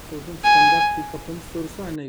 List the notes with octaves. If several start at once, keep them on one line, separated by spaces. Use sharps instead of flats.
G#5